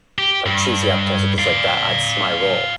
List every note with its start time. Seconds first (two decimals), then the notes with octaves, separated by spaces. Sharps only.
0.18 G4
0.46 G2
1.38 D5 F5